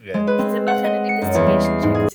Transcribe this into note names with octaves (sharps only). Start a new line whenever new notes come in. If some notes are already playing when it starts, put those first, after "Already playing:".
G#3
B4
C4
F#5
D#5
C#7
F#2
E2
G3
C7
G#2
G#4